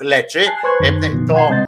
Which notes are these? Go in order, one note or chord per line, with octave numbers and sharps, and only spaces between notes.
G#5 A5 F#6 C7
B4 C5 C6 C#6 F#6 G#6
F#2 D#3
B2 D#3 F3
F#5 C6 G#6 C7
C3 G#3 C4 D#5 G6 A6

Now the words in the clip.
leczy, to,